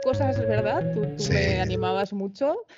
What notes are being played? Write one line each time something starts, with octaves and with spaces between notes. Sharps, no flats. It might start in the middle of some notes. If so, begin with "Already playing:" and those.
Already playing: C#5
G#2
A2
B2
E3
D3
C#3
A2
A4
A4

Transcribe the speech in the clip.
cosas, ¿verdad? Tú, me animabas mucho